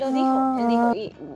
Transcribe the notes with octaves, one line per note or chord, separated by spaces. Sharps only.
C4
A#3